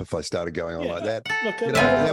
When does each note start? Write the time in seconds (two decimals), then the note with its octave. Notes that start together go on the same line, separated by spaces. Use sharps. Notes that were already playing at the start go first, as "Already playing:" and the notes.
1.25 A4 F#5
1.75 G#1 G3 B3 C4 F4 E5 G#5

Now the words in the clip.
if I started going on Yeah, like that. look. You know, that